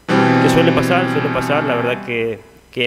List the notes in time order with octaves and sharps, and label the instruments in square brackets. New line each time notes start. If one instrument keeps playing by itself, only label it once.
[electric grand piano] B2 E3 G3 C4